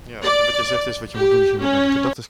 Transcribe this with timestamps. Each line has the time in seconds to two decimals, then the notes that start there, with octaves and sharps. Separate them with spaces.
0.24 D5
1.16 G4
1.61 C#4